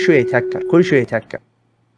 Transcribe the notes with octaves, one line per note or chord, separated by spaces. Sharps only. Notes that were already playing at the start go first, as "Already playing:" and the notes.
Already playing: F#4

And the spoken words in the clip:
شوي يتهكر. كل شوي يتهكر.